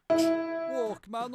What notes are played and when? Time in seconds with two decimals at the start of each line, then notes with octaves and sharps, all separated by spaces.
0.10 E4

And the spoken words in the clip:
Walkman